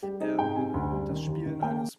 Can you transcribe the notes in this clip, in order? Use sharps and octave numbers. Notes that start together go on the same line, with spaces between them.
G3 G4
D#4 G#4
G#2 G5
C3 G#5
D2
G3
D#3
D#2
D#3
A#3 G5